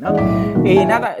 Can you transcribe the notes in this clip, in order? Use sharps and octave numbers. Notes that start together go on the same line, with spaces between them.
E3 G#3 D5 D#5 F#5
B1 A2 D6 B6
G#3
A1 B2 D#3 A#3 F#4
F4 G4 C#5 E5 G#5 A5
D#5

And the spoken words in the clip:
¿no? Y nada,